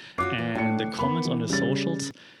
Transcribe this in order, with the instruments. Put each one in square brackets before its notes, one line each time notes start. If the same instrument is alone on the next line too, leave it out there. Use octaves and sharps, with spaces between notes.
[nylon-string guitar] C#4 F4 F#4 [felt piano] D6 F#6 C7
[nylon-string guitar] E3
[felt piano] A2 C#7 [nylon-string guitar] D4
[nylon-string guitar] D#3 B3 [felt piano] B5
[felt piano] E3
[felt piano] C#3 A6 [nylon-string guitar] G3 C#4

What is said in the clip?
And the comments on his socials